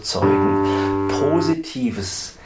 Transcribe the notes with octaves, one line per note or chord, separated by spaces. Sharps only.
G2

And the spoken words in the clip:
zeugen. Positives